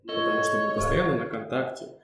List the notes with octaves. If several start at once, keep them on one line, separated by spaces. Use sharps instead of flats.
A4 C#5 D#5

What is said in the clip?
потому что мы постоянно на контакте,